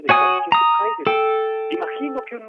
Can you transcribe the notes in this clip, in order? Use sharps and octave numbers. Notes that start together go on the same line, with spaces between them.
F#4 C#5 G#5 D#6
A#5 D#6
A4 G5